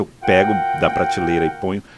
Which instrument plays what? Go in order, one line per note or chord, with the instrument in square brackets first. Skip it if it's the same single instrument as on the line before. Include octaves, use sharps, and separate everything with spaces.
[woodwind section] F4 F#4 A#4 F#5 G5